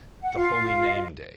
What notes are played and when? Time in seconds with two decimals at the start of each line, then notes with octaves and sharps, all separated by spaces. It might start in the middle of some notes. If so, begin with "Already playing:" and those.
0.22 F#5
0.36 F4 F5
0.85 D#5